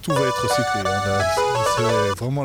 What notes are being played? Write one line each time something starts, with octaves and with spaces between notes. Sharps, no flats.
C#5
B4 D5
D5 F#5
D5 F#5
E5 G#5
G#4 B4
A4 C#5
B4 D5
A4 C#5
E5
B4 D5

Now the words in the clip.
tout va être recyclé. Hein, c'est vraiment